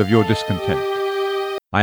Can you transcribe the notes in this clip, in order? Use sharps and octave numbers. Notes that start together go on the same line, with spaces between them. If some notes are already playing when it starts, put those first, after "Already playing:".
Already playing: F5
A4
D#5
G4